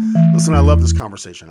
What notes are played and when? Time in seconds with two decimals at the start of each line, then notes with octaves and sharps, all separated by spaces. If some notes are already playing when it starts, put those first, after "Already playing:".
Already playing: A3
0.15 E3
0.53 E2